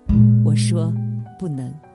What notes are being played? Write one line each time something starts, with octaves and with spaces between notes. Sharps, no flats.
A#2 G#3